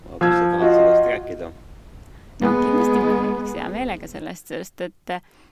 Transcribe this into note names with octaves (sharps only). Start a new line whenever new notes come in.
F3 E6 G#6
F4 F#4 D#5
G#3 B3